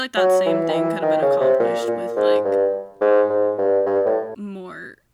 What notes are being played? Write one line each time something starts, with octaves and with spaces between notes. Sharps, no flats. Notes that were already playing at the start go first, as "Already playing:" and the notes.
F#3
E3
D#3
E3
D#3
C#3
C3
A#2
A#2
G#2
G2
G#2
G#2
G2
G2
A2